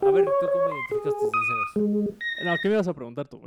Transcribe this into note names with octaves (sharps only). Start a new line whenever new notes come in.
G4
C#5
C#5
C6
G#4
D#6
G#3
A#6